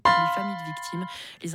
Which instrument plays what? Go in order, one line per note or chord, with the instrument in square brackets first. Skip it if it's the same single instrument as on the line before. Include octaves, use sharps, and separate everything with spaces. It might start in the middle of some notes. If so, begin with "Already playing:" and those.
[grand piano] F5 B5 C6 A6